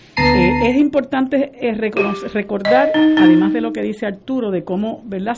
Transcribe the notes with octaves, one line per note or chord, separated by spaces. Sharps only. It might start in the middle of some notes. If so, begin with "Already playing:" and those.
D2 B3 A5 A#5 C7 D#7
G4
D#5
D#4
D#4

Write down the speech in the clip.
Eh, es importante eh, recordar, además de lo que dice Arturo, de cómo ¿verdad?